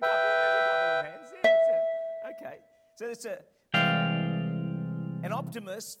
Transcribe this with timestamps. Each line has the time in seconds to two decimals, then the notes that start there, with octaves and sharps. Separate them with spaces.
0.02 B4 E5 G5
1.44 E5
3.74 C2 E3 G#3 D5 F5 G5